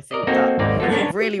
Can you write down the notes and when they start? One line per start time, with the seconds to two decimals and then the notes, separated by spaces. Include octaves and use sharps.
0.11 A#4 D5 D#5
0.27 A#3 C4 D#4 F#4 A4
0.59 G#1 D#2 A#3 D#4 D5 G5
0.80 A#3 B3 F4 G4 A4
0.92 C#4 D4 A#4 B4 C#5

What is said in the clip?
think that Three, really,